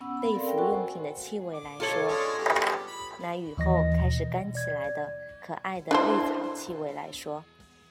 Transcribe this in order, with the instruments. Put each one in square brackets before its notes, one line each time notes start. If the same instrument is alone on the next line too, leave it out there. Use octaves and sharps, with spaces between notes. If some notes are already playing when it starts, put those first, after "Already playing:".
[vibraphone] B3 C#4 F#5 E6
B5
C4 A4 A#4 D5 F5 C6
A#4 G5
F#4 F#5 G#5 C#6
C5
[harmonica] D6
[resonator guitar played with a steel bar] F4 A4 C#5
[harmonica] G#3 C#4 D4
G3 B3 G4
B5
[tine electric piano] D#2 E3 D#5 A#6
B2
D5 G#6
[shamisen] D4 E4 C5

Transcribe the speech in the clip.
被服用品的气味来说，拿雨后开始干起来的可爱的绿草气味来说，